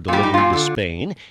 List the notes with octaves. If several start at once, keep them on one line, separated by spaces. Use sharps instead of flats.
A#2 G3 G4
D#4
A#2 F4
D3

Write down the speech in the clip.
delivery to Spain.